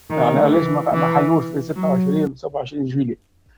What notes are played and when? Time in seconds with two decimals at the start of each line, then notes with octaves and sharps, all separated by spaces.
0.10 D#3
0.52 E3
0.92 E3
1.76 F#3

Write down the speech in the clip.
يعني ليش ما حلوش في 26 27 جويلية